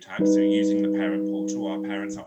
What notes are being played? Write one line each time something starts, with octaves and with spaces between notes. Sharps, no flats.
G3 D#4 B4